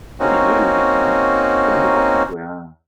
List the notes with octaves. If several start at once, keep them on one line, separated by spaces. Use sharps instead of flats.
A#3 C4 C#4 D#4 F#4